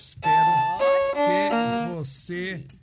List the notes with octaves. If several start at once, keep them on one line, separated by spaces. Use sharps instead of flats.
A5
C#5
D4
A#3